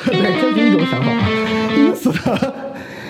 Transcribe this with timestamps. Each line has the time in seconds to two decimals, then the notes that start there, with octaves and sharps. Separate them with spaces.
0.13 F#4
0.25 F#4
0.35 D#4
0.58 D4
0.80 C4
1.03 A#3
1.19 G3
1.25 A3
1.48 A3
1.70 A3